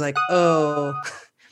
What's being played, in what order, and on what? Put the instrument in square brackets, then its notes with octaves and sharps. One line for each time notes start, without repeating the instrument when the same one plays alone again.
[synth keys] F#5 D#6